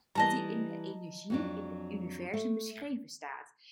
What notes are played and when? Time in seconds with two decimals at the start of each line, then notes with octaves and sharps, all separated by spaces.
0.15 E3 G3 D#5 A5 A#5
1.30 F2 F#3 D4
2.34 A3